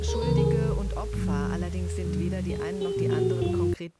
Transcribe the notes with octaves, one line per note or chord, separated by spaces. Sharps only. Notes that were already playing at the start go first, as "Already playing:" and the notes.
Already playing: D2 G#4
A#4
B4
C#3 E3 A#4
G#4
A1
G#2 D#3 F#3
E2
C3 D#3 F#3
C2 G#4
G4
A#2 F3
F#4
F#4
F#2 F4